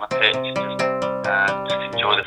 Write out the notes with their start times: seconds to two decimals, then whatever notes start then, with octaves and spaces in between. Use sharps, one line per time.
0.11 C3 C4
0.33 C3
0.56 G3
0.79 C3 C4
1.02 G3
1.24 C3
1.48 G3
1.70 G3
1.93 A#2